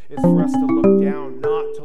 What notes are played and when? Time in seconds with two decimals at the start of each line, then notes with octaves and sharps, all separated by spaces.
0.17 C4
0.24 F3 D4
0.39 C4
0.54 C4
0.69 E4
0.84 G3 G4
1.44 A4